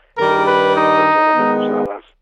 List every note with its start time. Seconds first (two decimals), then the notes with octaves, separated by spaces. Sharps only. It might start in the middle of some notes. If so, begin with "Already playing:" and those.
0.18 G2 D#3 G3 A#4
0.47 B4
0.77 D#4
1.36 D#3 G#3 B3